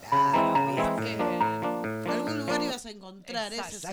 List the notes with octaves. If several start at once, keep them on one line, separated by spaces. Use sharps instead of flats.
C#3 B5
E3 G#3 C4 E4 A#5
C#3 A#5
E3 G#3 C4 E4
A2
F3 A#3 D4
A2 A#5
F3 A#3 D4
A2
F3 A#3 D4
A2
F3 A#3 D4